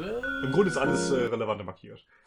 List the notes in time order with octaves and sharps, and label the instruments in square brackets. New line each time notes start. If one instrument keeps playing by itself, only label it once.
[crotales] F#6
F6
[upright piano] F3 G#3 C#4 F4 A#4 [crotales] F#6
[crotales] F6